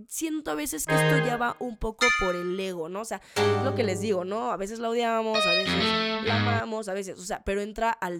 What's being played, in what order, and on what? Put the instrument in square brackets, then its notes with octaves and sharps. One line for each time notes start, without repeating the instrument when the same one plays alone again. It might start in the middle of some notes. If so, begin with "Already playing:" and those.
[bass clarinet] D#3 [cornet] D#4 [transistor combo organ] G#4 C5
[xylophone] D#6 F6 A6 C7 D7 F#7
[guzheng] G#2 G3 G#3 D4 F#4 G4
[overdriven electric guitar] D#5
F2
A3
G#2